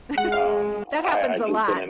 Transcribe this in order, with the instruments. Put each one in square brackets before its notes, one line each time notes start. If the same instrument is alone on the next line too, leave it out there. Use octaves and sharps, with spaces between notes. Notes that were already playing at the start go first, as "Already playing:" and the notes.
[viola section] G#3 [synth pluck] F#5
[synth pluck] F5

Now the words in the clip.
Um, that happens I, I a lot.